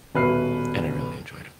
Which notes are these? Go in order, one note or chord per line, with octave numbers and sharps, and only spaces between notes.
D#1 B2 B4 E5 F6 C7